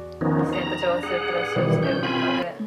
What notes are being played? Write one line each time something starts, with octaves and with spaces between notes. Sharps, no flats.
D#3 F3 B3 C#4 D#4
A#5
G#4 F#5
B2 D#3 E3 G3
C#4 G6
C4 F4 G#5 B5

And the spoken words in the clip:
自然と調和する暮らしをしてる中でうん。